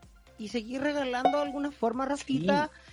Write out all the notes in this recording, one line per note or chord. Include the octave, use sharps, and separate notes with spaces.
F#5